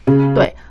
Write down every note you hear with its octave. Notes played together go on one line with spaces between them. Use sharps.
C#3